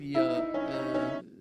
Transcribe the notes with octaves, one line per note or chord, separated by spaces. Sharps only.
E4
D#4
C#4
D#4
C#4